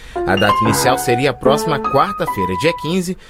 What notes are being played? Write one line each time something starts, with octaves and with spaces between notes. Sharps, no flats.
F4
F7
C6
C#2
F#5
A3
D#6
B5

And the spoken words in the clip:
A data inicial seria a próxima quarta-feira, dia 15,